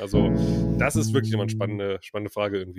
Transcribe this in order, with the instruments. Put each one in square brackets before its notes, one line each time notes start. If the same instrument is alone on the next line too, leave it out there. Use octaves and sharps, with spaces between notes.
[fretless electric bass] A#1 C#3 E3 A3
A2